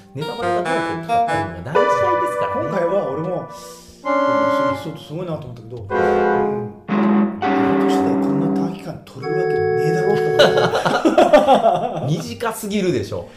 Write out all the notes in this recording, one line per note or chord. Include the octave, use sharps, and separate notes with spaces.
A#4
F3
E3
A#3
E3
B4 D5
C#4 D4 C6
F2 G#3 F#4 B4 C5
D#3 F#3 G#3 C#4 E4
G2 C#4 D#4 G4 F#5
D#3 F#4 A4 F#5 G#6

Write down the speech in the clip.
ネタバレがどうこうとかっていうのがない時代ですからね。今回は俺もいやいっそとすごいなと思ったけどうん、あの年でこんな短期間撮れるわけねえだろって思った短すぎるでしょ。